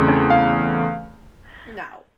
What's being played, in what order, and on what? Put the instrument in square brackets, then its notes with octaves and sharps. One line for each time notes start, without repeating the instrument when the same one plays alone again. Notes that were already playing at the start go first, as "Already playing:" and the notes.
Already playing: [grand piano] E2 C#3 A3 C4
F5